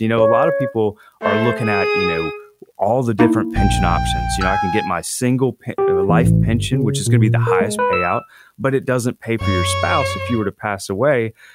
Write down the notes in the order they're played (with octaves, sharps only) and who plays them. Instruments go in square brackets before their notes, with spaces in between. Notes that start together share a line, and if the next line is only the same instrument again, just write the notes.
[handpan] C#5
[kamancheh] A3 C5
G#4 D#6
[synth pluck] A#3 D#4 E4
[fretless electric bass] F1 A#1 [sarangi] G5
[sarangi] G#5 [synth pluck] E6 F#6 G6
[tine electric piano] G4
E2
A1
G1
C#3
A#2
A#4
G#3
B4
E6
[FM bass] F#2 [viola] C#5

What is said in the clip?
You know, a lot of people are looking at you know all the different pension options. You know, I can get my single pe- uh, life pension, which is going to be the highest payout, but it doesn't pay for your spouse if you were to pass away.